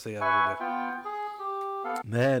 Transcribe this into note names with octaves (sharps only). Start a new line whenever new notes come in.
B4 E5 G#5 C#6
B3 F4 G5
G#4
G4
B3 A4 F5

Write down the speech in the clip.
säga broder? Nej,